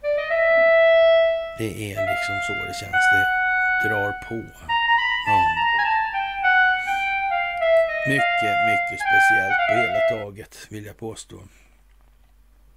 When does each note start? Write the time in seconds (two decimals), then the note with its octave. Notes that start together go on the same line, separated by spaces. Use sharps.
0.04 D5
0.18 D#5
0.31 E5
1.97 E5
2.06 F5
2.93 F#5
4.69 A#5
4.88 A#5
4.98 B5
5.26 A5
5.56 A#5
5.78 G#5
5.85 A5
6.14 G5
6.43 F#5
6.87 G5
7.31 F5
7.61 E5
7.89 D#5
8.18 F5
9.00 G#5
9.05 G5
9.50 F#5
9.58 F5
9.67 E5
9.75 F5
9.93 E5